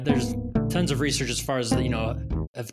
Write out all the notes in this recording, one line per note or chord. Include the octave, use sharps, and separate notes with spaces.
D1 G#2 A#3 B3
A1 A#2 D3 A3
C#2 A2 D#3 C4
G#1 D#2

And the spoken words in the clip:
There's tons of research as far as, you know, of